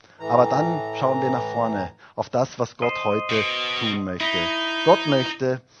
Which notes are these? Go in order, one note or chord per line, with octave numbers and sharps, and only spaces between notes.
A2 E3 A#5
C5 D#5
B2
D#4 E4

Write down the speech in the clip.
Aber dann schauen wir nach vorne auf das, was Gott heute tun möchte. Gott möchte,